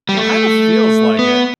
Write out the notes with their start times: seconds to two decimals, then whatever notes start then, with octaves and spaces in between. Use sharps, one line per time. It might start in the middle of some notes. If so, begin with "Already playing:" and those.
0.09 G3
0.17 A3
1.19 B3